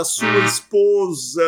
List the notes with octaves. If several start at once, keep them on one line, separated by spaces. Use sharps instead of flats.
A#2 A3 D#4 G4